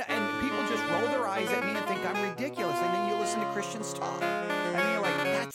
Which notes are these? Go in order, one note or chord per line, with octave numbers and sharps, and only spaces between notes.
A2 D4
A2
G#3
A2
A2
A2
A2 A3
B3
A2
C#4
G#3 D4
F4
B2 F#4
B2 G#4
B2
B2 F4
B2
B2
G#3
C#3
F3
C#3
F3
G#3 F4
F3
D4
F3
C#4
F3
C#3 D4
D4
F#3 C#4